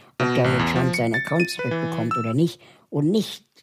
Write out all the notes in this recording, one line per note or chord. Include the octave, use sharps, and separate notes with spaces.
B2
A1
E2
F3
C#7
A6
D#7
B4
E3
E6